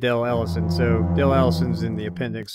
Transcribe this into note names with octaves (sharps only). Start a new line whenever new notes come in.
F2 E3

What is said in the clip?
Dale Allison. So Dale Allison's in the appendix.